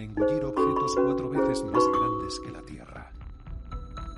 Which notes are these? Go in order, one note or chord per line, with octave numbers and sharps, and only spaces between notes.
D#4 G#4 C5
C#4 F#4 A4 B5 C#6
B5 C#6
C#4 F#4 B4
C#4 E4 G#4 C5
D#4 F#4 B4 B5 C#6
C#6 D#6